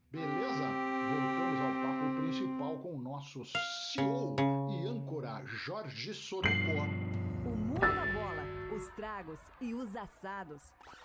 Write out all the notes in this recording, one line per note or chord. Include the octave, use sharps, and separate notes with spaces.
C4 G4
F5
C#3
C#3
G2 B2 F3 C7 F#7
F#4 D5 E6 A6